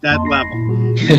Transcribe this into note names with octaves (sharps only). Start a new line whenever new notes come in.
F2 A#3 D#5 A5 C6
G1 B5 A#6 C7
A#2 E4
A#2 G3 F#4 G#4
A#2
D#3 F#3 G#3 A#3 D#4 E4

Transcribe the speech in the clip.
that level. And